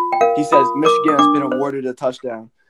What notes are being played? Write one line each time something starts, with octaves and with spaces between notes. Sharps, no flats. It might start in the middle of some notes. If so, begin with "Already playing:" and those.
Already playing: F4
G5
A#4 F5
F4 D#6
A#4 D6
D#6
D4 D6
C5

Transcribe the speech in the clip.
he says Michigan has been awarded a touchdown,